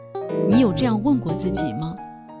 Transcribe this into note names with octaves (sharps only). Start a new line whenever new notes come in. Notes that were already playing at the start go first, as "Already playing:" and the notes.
G4
E3 G3 A3 D#4 B4
A1 D#3 C#4 C#5 G5 A5
B2 A#3
C2 F#3 G3 D4 G4
D#4 F#5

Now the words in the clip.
你有这样问过自己吗？